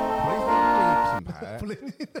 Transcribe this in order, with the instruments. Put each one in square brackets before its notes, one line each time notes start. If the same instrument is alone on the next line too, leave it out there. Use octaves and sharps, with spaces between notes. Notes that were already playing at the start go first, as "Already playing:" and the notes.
Already playing: [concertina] A3 C4 D#4
A4
C5
C5
A#3 D4 F4 A#4
A#3